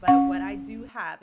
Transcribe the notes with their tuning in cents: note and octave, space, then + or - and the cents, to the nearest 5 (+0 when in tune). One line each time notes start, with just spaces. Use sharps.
C#4 +0 F#5 -35